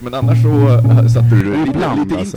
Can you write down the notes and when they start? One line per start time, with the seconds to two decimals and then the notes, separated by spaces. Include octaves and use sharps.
0.22 A#2 C#4
0.53 A#2 D4
0.84 A#2 C#4
1.16 A#2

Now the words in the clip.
men annars så eh, satte du det lite, lite alltså.